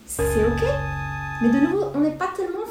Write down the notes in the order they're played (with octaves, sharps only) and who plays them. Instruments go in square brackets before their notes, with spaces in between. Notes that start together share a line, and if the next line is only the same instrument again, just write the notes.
[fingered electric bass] F#1 C#2 [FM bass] C#3 [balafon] A#4 [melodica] G#5 A5 D#6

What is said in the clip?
c'est ok. Mais de nouveau, on n'est pas tellement